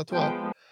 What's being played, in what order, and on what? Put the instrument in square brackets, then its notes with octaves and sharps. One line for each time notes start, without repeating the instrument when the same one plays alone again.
[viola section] F3 G#3 B3 G5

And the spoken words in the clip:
atual.